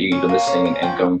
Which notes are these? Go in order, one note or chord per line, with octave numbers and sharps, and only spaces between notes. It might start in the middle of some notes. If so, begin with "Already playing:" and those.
C#4
A#3
C#4
C#4
F3 G5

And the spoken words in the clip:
you even listening and, and going